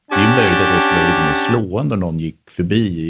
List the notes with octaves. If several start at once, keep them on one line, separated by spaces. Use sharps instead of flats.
C#4 D4 G4 F#5 G5 A5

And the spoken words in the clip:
Det är ju möjligt att det skulle vara lite mer slående om någon gick förbi